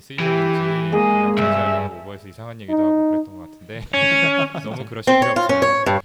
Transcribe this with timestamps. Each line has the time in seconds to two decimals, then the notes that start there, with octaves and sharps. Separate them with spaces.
0.19 E3 E4 G4
0.92 G#3 A#3 G#4 D#5
1.38 C2 G2 E5
2.69 D#4
3.94 C#4
5.07 C4
5.22 C#5
5.36 F4
5.49 C#4
5.62 C#5
5.86 G2